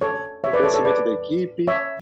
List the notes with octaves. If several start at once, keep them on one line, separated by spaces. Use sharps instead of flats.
A4 C#5
C#5 E5
B4 D5
A4 C#5
A4 C#5
B4 D5
C#5 E5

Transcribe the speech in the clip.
com crescimento da equipe,